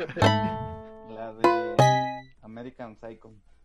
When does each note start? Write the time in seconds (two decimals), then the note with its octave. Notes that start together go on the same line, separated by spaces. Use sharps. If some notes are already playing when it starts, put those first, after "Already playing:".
0.22 G#2 A3 C5 B5
1.44 F4 B4
1.79 C3 D#5 G#5 B6